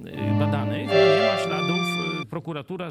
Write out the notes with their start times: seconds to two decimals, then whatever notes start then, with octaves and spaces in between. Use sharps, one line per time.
0.15 G#2 D4
0.89 G4 C#5 D5 E5 F5
1.38 F3 D6